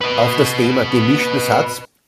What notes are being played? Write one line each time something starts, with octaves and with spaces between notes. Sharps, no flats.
B4 D#5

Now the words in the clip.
auf das Thema gemischten Satz